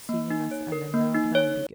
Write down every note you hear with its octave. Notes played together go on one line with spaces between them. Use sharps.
A#3
D#4
C#5
A#4
A#3
D#4
C#5